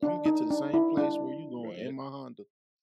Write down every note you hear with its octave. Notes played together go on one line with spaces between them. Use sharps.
D4
D#4
D4
E4
D4